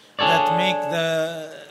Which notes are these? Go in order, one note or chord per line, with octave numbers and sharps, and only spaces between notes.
D4 G#4 A4 C#5 D5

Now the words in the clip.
that make the